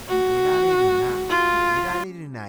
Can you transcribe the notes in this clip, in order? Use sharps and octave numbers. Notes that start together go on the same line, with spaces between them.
F#4
F4